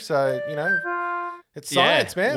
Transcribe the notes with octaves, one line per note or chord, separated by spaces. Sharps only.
D5
G6
F4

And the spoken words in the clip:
So, you know, it's yeah, science, man.